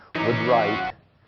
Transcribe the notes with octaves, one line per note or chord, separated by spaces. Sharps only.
E3 F#3 C#4 D#4 E4 D6
F4 F#5